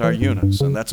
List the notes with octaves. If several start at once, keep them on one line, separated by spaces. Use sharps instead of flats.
E3
G2
G2
C#3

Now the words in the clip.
our units, and that's